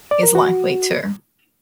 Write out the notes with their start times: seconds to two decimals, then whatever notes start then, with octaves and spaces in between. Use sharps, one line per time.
0.11 D5
0.23 A#4
0.35 F#4